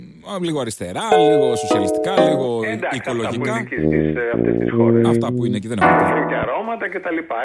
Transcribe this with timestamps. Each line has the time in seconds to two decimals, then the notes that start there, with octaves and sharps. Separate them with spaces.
1.12 A4 D#5 F#5
1.71 D#4 F4 B4
2.17 F#3 C4 D#4
3.30 B2
3.78 D#2
4.33 A#1
4.72 A#2
5.27 B2
5.81 E3 B3 D4 D#4 F4 F#4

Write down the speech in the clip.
λίγο αριστερά, λίγο σοσιαλιστικά, λίγο Εντάξει, οικολογικά. αυτά που είναι εκεί στις, ε, αυτές τις χώρες. Αυτά που είναι εκεί δεν έχουν προβλήματα. Φρουφρού και αρώματα και τα λοιπά.